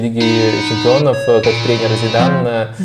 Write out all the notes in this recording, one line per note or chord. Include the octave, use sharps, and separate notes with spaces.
B3 D#4
C#5
A#2 C#3
F3 C4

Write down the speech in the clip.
Лиги Чемпионов, э, как тренер Зидан Зидан...